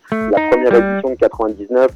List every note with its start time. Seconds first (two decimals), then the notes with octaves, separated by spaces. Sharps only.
0.12 A3
0.37 D#4
0.71 G3